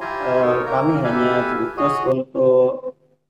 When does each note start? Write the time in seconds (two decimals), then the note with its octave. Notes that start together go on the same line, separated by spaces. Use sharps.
0.01 E4 F4 G4 G#5 A#5 C6
0.42 D#4 A4 A#4 C#5
0.66 A#3 A#4 A#5
1.04 G4 A4 B4 E5 F5 G#5
1.77 F#4 G#4 C#5 D#5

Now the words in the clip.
eh, kami hanya diutus untuk